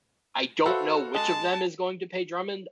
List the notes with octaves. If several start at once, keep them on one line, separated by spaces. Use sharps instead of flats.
F#4 A4 B4 C5 E5 F5
G#3 A5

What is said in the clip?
I don't know which of them is going to pay Drummond.